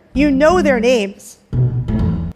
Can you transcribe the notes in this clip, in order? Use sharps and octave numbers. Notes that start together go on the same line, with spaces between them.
F#3
G3
B2
A2
E2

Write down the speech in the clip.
You know their names.